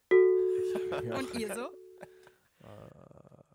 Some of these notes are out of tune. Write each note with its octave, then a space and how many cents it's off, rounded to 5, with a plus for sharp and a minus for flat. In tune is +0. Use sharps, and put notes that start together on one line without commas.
F#4 +0 A4 +0